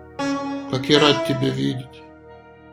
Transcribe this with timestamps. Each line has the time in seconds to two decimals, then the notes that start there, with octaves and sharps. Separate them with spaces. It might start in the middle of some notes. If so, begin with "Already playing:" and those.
0.19 C#4
0.95 E4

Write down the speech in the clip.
Как я рад тебя видеть.